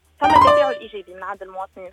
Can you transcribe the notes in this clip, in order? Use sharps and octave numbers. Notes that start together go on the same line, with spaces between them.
G5
A#5
B5
C6
D5